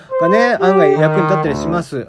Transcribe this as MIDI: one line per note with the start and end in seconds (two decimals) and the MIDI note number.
0.12 0.46 72
0.60 0.94 67
0.96 1.44 51
1.45 1.76 38